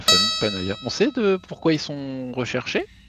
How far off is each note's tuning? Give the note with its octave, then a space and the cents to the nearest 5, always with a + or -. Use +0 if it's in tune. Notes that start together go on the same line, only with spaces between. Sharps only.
E5 -35